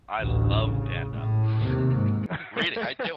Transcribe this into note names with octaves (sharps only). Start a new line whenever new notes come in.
A1 D2
C#3
A2
D#2 C3
G#2